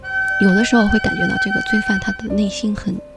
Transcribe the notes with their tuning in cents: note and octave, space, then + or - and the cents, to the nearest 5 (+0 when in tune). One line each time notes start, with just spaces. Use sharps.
G5 -40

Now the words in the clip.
有的时候会感觉到这个罪犯他的内心很